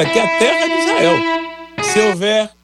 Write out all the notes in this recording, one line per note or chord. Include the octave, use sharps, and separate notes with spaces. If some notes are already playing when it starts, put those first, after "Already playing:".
E4
G#4
F#4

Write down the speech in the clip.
aqui é a terra de Israel. Se houver